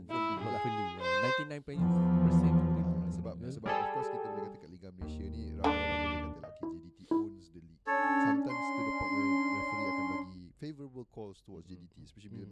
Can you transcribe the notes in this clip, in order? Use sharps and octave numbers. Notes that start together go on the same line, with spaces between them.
E4
G#4
C5
E2 F3
G3 G#4 A4
D#2
D3 D4
D#5
E4
E4
C#4 D4 A4 C#5
C6